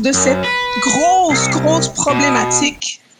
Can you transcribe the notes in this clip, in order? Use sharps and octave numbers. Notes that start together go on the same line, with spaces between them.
F#2
B4
C2
B2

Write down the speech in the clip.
de cette grosse, grosse problématique